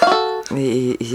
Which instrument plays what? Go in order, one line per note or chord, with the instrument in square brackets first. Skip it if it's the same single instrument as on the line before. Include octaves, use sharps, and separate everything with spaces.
[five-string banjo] F5
F#4
A4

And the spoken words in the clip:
Et,